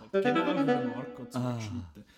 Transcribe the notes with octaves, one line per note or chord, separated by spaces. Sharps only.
G3
B3
E4
D4
C#4
B3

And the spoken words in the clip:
Halt. Genau für den Marco zugeschnitten.